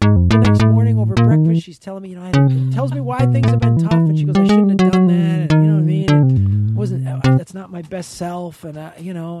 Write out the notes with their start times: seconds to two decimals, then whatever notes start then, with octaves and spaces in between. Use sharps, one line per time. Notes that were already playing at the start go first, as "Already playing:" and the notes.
0.02 G#2
0.16 F2
0.31 A2
0.45 G#2
0.60 A2
1.17 A#2
1.31 D#3
1.46 E3
2.33 C#3
2.48 C3
3.19 B2
3.34 A#2
3.43 A2
3.48 A#2
3.62 A#2
3.77 E3
3.91 E3
4.06 D#3
4.21 D3
4.35 G3
4.49 G#3
4.64 G3
4.79 F#3
4.93 F#3
5.07 F3
5.21 E3
5.36 D#3
5.50 D#3
6.08 D3
6.23 C3
6.37 G2
6.52 G#2
6.67 A2
6.80 B2
6.94 C3
7.24 C3